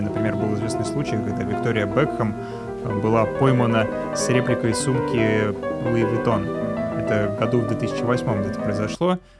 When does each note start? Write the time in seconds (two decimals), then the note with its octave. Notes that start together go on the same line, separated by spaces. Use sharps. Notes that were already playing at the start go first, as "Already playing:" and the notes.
Already playing: D#3 E4
0.09 F#3
0.16 E4
0.24 C3
0.39 B3 F4
0.54 D#3
0.62 E4
0.69 F#3 F4
0.85 G#3 E4
1.00 B3
1.08 F4
1.15 B2
1.30 B2 F4
1.46 G#3
1.53 F4
1.61 B3
1.75 G3 E4
1.91 A#3 E4
2.06 A#2 F4
2.21 A#2
2.36 G3
2.51 A#3
2.67 G3 G4
2.82 A#3
2.90 B4
2.97 D#3
3.12 D#3 B4
3.24 C5
3.28 G3
3.35 C#5
3.43 A#3 D5
3.58 G#3 C#5
3.70 B4
3.73 B3
3.81 C5
3.88 D#3 D#5
4.04 D#3 D#5
4.13 D5
4.19 G#3 C#5
4.34 B3 D5
4.49 G3 C5
4.65 B3
4.72 B4
4.80 D3
4.94 D3 A#4
5.10 G3
5.18 E5
5.25 B3
5.40 G3
5.55 B3
5.63 C#5
5.70 D#3
5.85 D#3 C5
6.01 G3 B4
6.16 B3 C5
6.31 E3 D5
6.47 G3
6.54 D#5
6.61 A2
6.77 A2 E5
6.92 E3 E5
7.07 G3 E5
7.22 G3 D#5
7.38 B3
7.45 D5
7.52 D3
7.68 D3 D5
7.83 G3
7.91 C#5
7.98 B3
8.13 E3 C5
8.28 G#3 C#5
8.37 D5
8.44 A2
8.59 B3 D#5
8.74 E3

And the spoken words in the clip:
Например, был известный случай, когда Виктория Бекхэм э, была поймана с репликой сумки Louis Vuitton. Это году в 2008 где-то произошло.